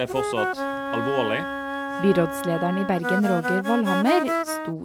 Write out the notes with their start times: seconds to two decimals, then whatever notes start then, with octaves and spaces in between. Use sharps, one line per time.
0.08 F#4
0.14 G#4
0.35 F#4
0.56 C#4
3.02 B3
3.22 A#3
3.42 B3
3.63 C#4
3.84 C#4
4.05 D#4
4.26 E4
4.46 D#4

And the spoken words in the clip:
er fortsatt alvorlig. Byrådslederen i Bergen, Roger Valhammer, sto